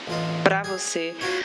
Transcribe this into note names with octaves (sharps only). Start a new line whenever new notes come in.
A1 F4 D#5
G#4
F4 F#4 C#5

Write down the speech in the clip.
para você,